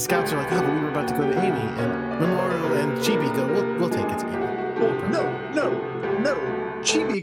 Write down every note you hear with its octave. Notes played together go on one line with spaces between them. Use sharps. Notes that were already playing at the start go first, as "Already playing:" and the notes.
Already playing: B2 F#3 B3 D4
C#2 G4 G5
B2 F#3 B3 D4 F#4 F#5
D#2 G5
F#5
G4 G5
C#3 F#3 F#4 F#5
D#2 C#4 C#5
D5
C#3 F#3 C#5
C5
B4
C3 A#3 A#4
B4
F3 A#3 D4 A#4
C3 A#3 A#4
F3 G#3 A#3 D4 G#4
C2 G4
F#4
F#4
C3 F3 A3 G4
C2 F#4
C3 F3 A3
C#2 G4
B2 F#3 A3
C#2 A3 A4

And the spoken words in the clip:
scouts are like, "Oh, but we were about to go to Amy," and Mamoru and Chibi go, "We'll we'll take it to Amy." Well, problem. no, no, no. Chibi